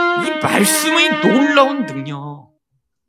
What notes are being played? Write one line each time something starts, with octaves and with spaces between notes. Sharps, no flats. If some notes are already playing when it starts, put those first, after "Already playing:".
Already playing: F4
D#4